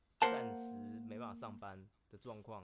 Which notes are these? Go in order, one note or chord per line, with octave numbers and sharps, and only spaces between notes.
A#3 A#4 C5 F#5 A5